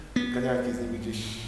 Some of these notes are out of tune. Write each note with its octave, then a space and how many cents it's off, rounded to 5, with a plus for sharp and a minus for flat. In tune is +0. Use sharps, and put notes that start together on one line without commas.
B3 -25